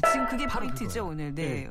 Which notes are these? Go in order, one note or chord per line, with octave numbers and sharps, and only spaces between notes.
E5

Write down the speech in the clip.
지금 그게 포인트죠. 오늘. 네.